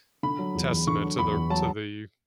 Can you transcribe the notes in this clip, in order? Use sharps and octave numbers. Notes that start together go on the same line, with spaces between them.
D3 B5
F#3
E2
E2
D3 C#6
F#3
E2 B5
E2
F#3 A5